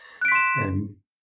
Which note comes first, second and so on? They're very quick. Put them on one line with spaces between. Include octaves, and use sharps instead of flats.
F#6 D7 B6 C6 E7